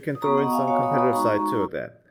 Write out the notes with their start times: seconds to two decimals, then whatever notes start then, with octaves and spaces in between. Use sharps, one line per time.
0.15 D#6
0.22 B3 F#4 A#5 C#6
0.38 D#5 F#5
0.53 F5 G#5
0.67 B3 F#4 C#5 F5
0.83 B5 D#6
0.98 B5 D#6
1.13 G#3 D#4 F#4 A#5 C#6